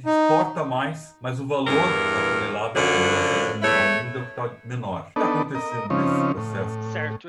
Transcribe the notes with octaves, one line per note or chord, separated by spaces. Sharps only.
D#4
E2 G2 E3 A#4
F#2 D3 F3 F#3
E2 A3 E4 C#5
B3 D4 D#4 A4
A#4 D#5
C#3 F3 C4 C#4 D#4
A2